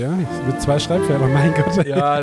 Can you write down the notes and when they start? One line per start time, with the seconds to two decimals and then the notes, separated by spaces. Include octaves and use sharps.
0.23 E2 E3 D4 F4
0.58 A2 E3
0.93 G2 E3 E4 G4
1.28 F2 E3 A4 C#5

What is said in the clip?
ja? Mit zwei Schreibfehlern, mein Gott. Ja,